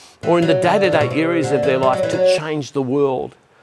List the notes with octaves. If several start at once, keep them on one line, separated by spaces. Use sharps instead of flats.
E3
F#3
D3
D3
C3
B2
C3
D3
E3
G3
F#3
E3
F#3